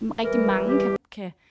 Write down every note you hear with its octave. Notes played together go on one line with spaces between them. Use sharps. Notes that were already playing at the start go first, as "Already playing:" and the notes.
E2 E3 G3 A#4
G4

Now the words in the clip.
rigtig mange kan, kan